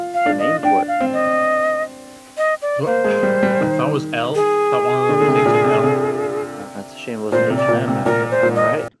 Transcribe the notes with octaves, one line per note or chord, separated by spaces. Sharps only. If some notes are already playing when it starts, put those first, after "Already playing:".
Already playing: F4
F5
D4
D#5
D4 G5
F5
C4
D#5
D#5
D5
A#3 C5
G#3
G3
G3
D#3
G#4
D3
D3
C3
A#2
C3
C3
A#2 C5
C3
D5
A#2
C3
A#2 A#4
C5
A#2
D#5